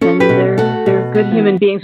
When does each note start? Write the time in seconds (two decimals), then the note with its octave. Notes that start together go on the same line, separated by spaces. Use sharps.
0.01 C#4 A4 C#5
0.20 G4 B4
0.29 B2
0.58 A3 F#4 A4
0.86 B2
1.15 B3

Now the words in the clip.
And they're they're good human beings.